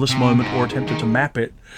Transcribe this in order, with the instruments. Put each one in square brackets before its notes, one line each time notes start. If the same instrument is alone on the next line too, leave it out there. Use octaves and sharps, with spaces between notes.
[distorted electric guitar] C3
G#2
[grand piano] D#4 G#4
[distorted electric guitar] D#3
[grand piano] D#4 G#4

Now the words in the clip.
this moment or attempted to map it,